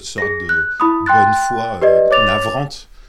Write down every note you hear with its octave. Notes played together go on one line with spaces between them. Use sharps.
G#4 A#6
F#6
E4 B5 D#6
G5 C6 F#6 A6
G4 B4 D5 D#5
C#5 D6 A6 F7